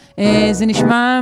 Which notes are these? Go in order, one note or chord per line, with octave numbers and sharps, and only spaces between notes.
C2 B2 B3 D#4
C3 D#3 G#3 B3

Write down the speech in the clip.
אה, זה נשמע.